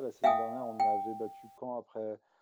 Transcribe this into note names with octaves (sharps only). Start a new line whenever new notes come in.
E5 F5 G5 G#5 D#6
G5